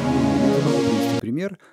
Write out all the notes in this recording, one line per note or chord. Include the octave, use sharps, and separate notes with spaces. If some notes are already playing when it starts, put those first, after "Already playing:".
Already playing: E2 C#3 G#3 C#4
A#2 A#3 C#4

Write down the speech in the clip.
Не, не, я тебе могу привести пример.